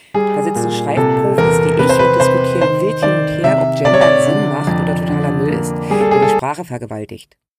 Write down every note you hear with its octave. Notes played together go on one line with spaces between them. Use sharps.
G3 G#4
A#2
C3 A4
E2 A#4
C3 B4
C5
B4
C3 C5
D#3 C5
D#3 D5
C3 E5
C3 D5
C#5
D5
D3
F2
D3
A#3
G3 G#4
A4
G#4
A4